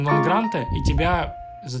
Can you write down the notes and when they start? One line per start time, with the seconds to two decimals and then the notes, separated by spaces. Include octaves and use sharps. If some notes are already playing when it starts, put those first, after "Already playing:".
0.08 G#3 F4 A#5 C#6 D6 A6
0.44 A#5
0.98 F5